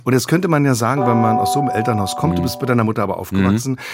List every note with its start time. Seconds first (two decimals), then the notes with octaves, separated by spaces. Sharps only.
0.97 G3 B3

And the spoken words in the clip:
Und jetzt könnte man ja sagen, wenn man aus so einem Elternhaus kommt, du mhm. bist bei deiner Mutter aber aufgewachsen, mhm.